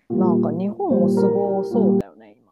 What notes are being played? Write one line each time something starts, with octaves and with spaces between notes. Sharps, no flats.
A#2 G3
A#2 G3 C5
A#4
G4
A#2 G3 F4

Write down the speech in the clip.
なんか日本もすごそうだよね、今。